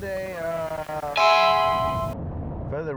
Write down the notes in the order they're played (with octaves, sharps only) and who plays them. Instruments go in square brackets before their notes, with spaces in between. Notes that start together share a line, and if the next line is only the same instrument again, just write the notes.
[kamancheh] G#4 B5 [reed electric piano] E5 E6 [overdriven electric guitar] F#5 G#5 [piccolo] C6